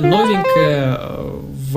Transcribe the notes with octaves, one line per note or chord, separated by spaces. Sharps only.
F4
G#4
B4
G4
C5